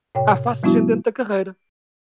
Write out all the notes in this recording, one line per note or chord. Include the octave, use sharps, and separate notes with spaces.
A2 C3 C#5 G5
F3 G3 B3 D4 E4 F#4